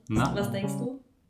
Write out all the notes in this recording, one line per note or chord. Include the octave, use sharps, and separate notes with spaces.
C2 C3 F3 A#3
A2 C3 G3 A#3
C#3 G3 C#4